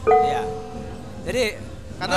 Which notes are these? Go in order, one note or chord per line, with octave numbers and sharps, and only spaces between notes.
A4 A#4 F#5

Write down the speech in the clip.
Iya. Jadi karena